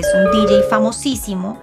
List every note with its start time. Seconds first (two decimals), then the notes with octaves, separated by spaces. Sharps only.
0.03 D5
0.14 D5
0.25 A4
0.37 G#4
0.48 C5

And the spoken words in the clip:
es un DJ famosísimo,